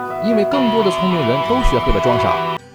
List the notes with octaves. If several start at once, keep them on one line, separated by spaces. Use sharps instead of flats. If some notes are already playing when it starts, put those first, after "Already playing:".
Already playing: B3 F#4 B4
E5
F#4
C#3 B4
B3
D3
E5
E3
F#4
B4
B3
E5
F#4
G4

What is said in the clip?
因为更多的聪明人都学会了装傻，